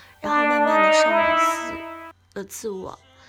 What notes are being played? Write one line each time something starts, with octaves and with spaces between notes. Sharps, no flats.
D4
D#4
E4